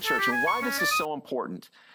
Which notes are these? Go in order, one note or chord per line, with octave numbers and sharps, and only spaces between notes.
A4
G4
G#5
C#6
C#4
D5
D#6